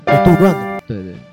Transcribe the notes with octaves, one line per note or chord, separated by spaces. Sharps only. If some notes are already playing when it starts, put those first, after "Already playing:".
G3 D5 F5
G3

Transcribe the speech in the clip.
是杜撰的嘛？对对，